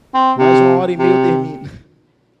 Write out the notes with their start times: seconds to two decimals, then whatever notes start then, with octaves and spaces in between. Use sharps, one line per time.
0.14 C4
0.38 C3
0.99 C3